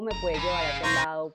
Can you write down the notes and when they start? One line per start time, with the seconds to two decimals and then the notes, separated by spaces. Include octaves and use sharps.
0.11 F#1 A#5
0.34 E3 F3
0.61 G#4 F5
0.83 B1 F#3 C#4 C5 A#5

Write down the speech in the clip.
me puede llevar hacia el lado